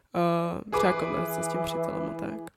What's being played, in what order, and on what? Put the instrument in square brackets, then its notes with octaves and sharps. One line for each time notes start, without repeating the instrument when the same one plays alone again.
[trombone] E3 [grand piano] G#4 B4 D6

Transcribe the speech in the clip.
uh, třeba konverzace s tím přítelem a tak.